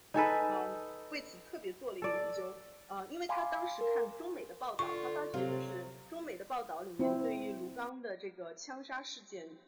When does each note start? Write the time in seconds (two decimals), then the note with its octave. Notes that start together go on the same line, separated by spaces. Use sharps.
0.14 D#4 G#4 A4 B4
2.02 A4 D5
3.29 F5 G#5 B5 C6 D6
3.81 A#4
4.79 D3 F4 C#6
5.34 C3 F#3 C4 F4
6.99 C4 E4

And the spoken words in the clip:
嗯为此特别做了一个研究呃，因为他当时看中美的报道，他发觉就是中美的报道里面对于卢刚的这个枪杀事件